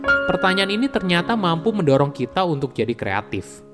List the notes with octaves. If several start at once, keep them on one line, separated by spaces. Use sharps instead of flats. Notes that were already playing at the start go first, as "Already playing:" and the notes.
C#5 F6